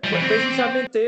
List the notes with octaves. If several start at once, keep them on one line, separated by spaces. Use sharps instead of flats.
G3
E3
C4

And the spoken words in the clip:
precisamente